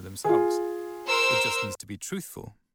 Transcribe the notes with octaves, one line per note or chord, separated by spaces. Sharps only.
F4 G#4
A#4 C5 E6